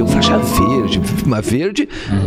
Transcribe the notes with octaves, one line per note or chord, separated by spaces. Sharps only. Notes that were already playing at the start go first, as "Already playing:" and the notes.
Already playing: F2 E3 F3 A3
C#3
B3 D6
B2
C6
E4 C#6
G#3
G3